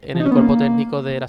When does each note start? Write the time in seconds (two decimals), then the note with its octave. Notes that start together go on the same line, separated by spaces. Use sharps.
0.14 F3
0.20 D#4
0.26 C#4
0.31 B3
0.37 A#3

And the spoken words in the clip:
en el cuerpo técnico de la